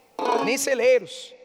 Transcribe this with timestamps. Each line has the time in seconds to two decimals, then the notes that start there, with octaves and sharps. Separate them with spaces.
0.19 F3
0.25 B3
0.32 A#3
0.38 C#4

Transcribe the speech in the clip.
nem celeiros.